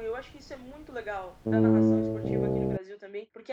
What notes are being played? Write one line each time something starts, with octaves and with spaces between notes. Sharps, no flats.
A2
C2